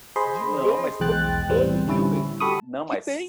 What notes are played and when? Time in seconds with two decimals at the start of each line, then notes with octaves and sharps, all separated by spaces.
0.16 G#4 C5 D#5 B5 C6
1.00 B1 E2 G#3 G5 F#6 A6
1.49 A2 E3 G3 B3 C4
1.87 D3 G3 C#4 E4
2.40 F#4 G4 A4 B5 C#6 D#6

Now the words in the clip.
de Não, ver mas- boas do filme. Não, mas tem.